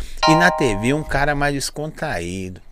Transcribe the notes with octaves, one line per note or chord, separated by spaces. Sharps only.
D#5 G5 G#5 A#5 C6 F6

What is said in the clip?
E na TV, um cara mais descontraído.